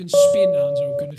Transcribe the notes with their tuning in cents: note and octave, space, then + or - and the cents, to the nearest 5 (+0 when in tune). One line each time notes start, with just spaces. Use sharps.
D5 -45